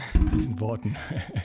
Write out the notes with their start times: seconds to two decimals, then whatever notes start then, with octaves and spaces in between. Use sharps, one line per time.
0.15 F4
0.21 D#4
0.27 C4
0.33 D#4
0.39 B3